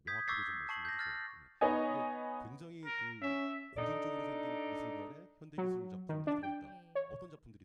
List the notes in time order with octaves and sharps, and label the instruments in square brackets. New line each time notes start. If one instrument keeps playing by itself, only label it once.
[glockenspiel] D#6 G6 G#6 B6
C#6 D6 E6 G6 A6 C7
A5 C#6 C7 F#7
G6 A#6
F6 A6
[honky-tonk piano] B3 D#4 C#5 D#5 G#5
[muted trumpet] A#4
[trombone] C#4 [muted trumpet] E5
[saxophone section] D4 D#4 A4 D5
[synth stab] F#3
D#3
D4
G5
C#5